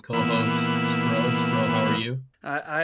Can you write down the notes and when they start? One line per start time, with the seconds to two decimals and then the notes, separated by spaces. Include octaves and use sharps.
0.13 A#2 E3 A#3 B3 B5 E6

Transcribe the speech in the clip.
co host, Spro. Spro, how are you? I, I